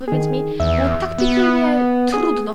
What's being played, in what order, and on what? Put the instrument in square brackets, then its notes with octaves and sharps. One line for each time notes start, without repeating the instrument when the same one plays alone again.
[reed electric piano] D#3 G#4
[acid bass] E2 [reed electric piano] E5
[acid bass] B3
[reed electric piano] G#4 D#6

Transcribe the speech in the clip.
No więc mi było tak piekielnie trudno